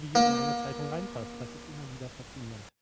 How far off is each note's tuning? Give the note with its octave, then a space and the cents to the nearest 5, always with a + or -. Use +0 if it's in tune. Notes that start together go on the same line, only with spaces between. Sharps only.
A#3 +30